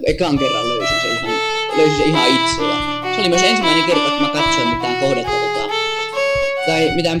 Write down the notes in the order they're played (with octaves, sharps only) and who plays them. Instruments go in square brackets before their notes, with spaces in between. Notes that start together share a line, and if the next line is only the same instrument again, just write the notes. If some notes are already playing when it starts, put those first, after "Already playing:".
[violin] D5
E5
A4
G#4
E4
D4
F#4
F#4
E4
D4
E4
F#4
G#4
A4
C#5
F#5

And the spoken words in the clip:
kun ekan kerran löysin se ihan, löysin se ihan itse. Ja se oli myös ensimmäinen kerta, kun mä katsoin mitään kohdetta tota, tai mitään